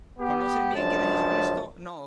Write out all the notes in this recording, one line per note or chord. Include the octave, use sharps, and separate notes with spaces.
B3 G4
C#2 F#2 F3 D4 A5